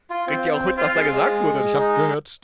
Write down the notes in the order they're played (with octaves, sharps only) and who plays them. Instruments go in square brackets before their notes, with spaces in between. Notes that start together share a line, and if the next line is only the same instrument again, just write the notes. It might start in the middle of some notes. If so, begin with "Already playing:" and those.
[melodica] F4
C4
C4
[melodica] C4 [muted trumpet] F4
[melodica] G#3
G#3
[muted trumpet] D#4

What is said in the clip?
Kriegt ihr auch mit, was da gesagt wurde? Ich habe gehört,